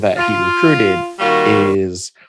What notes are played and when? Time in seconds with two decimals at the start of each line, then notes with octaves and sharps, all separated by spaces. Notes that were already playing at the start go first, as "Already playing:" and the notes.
0.17 F4
1.20 D#3 G3 A#3 F4 F#4 C#5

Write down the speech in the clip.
that he recruited is